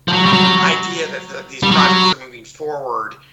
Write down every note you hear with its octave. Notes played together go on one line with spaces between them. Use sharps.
F3
F#3
G3
F#3
G3
F#3